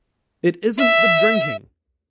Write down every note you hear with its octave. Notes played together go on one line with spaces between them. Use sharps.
E5